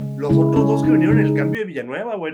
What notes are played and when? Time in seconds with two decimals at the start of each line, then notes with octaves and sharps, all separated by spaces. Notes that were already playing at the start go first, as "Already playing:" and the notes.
Already playing: C#3 G#3
0.30 C#3 G#3 E4
0.56 C#4
0.84 D#4
1.10 C#3 G#3